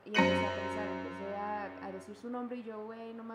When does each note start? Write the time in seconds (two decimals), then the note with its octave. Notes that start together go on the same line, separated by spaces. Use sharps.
0.14 F#2 C5 A#6 C#7 D#7 F#7